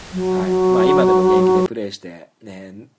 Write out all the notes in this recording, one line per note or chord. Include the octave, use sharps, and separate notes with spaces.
F#3
F#3